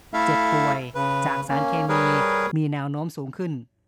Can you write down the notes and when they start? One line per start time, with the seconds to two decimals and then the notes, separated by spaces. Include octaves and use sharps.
0.14 A3 E4 A4 E5 F5
0.95 C#3 B4
1.49 A#3 C#4
1.89 G3 G#4 A#4 B4 C#5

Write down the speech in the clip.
เจ็บป่วยจากสารเคมีมีแนวโน้มสูงขึ้น